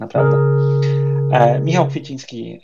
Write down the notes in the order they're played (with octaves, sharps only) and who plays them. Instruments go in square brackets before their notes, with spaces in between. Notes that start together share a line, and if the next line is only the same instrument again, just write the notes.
[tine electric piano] C#3 G#4 A#4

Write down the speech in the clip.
naprawdę. E, Michał Kwieciński,